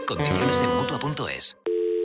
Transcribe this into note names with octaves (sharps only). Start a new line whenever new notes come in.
D3
F#2
B3